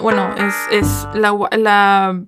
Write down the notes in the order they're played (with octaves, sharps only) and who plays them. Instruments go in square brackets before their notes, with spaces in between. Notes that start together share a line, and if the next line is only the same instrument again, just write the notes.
[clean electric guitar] G#3 A3 [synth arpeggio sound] B4
[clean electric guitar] D4 G#4 A#4
[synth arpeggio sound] G#1 G2 [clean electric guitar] D3